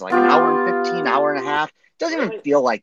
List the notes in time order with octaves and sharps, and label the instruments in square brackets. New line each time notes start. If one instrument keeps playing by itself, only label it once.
[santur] B3 F4 G4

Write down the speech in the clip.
it like an hour and 15 hour and a half it doesn't even feel like